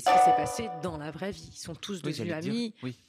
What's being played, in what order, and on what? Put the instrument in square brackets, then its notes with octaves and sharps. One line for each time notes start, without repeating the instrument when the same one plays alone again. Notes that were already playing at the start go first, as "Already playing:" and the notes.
[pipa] B3 D4 D5 F#5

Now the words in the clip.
ce qui s'est passé dans la vraie vie. Ils sont tous Oui, devenus amis. Oui.